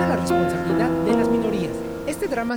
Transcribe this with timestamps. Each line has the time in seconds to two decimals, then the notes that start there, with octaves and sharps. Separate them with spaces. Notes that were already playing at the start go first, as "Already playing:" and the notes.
Already playing: F2
0.30 F4
0.70 E3
1.09 A#3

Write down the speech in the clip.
a la responsabilidad de las minorías. Este drama